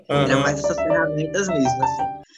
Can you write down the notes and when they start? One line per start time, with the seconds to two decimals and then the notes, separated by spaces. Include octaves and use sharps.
0.13 D2 D3 G3 A#4
0.30 C5
0.47 D5
0.64 D5
0.78 E5
0.90 D5
1.48 E5
1.65 G5
1.82 A5
1.99 G5